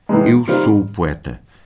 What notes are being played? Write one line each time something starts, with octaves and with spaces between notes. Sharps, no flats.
A2 E3 G#3
D#3 G3 C4 F4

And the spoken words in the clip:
Eu sou o poeta.